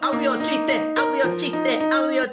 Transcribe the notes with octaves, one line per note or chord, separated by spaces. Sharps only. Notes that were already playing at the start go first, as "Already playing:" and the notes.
Already playing: D#4
A#3
D#4
D#4
A#4
F3
D#4
D#4